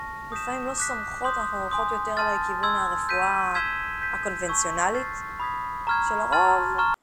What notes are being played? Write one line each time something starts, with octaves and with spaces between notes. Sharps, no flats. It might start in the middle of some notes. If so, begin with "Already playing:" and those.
Already playing: A5 C#6 F6 A#6
D#6 G6 B6 E7
D6 F#6 B6
C6 D#6 G6
G#5 C6 D#6 G6
A5 C6 F6 A6
C6 E6 G#6
G6 B6 D#7
E6 G#6 B6 E7 G7
G6 B6 D#7
A5 C#6 E6 G#6
F6 A6 C7
B5 D#6 G#6 B6
A#5 C#6 F6 G#6
A5 C6 F6 A6
A#5 C#6 F6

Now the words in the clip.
לפעמים לא סומכות, אנחנו הולכות יותר לכיוון הרפואה הקונבנציונלית, שלרוב